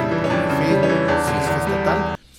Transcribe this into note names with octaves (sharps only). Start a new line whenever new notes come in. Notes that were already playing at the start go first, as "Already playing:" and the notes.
Already playing: F2 C#3 G3 D4 E4
E3
C#4
F2 D4
C#3
G3
C#4
E3
E2 D4
D3
E2
G3
E2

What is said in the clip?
en la página de Facebook, del DIF estatal.